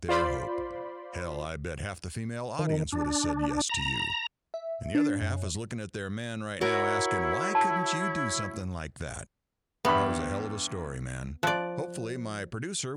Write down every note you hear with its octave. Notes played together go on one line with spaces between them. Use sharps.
F4 C5 D5 B5 C6
D#3
D4
A#5
E5
D4
F#2
E4 F#4 A#4 C#5
A5
E2 G2 B3 B5
F3 D5 F#6